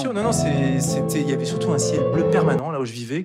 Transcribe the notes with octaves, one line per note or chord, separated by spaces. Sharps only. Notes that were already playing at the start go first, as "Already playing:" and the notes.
E2 C#3 E3 G#3 B3 D5 E5
D5 E5
C#5 D#5
C3 E3 A3 C4
A#2 F3 A3
C5 D5
B4 C#5
G2 E3 A3 C4 A4 B4
A#4
B4
G#4 A#4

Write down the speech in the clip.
sûr. Non, non, c'était, il y avait surtout un ciel bleu permanent là où je vivais,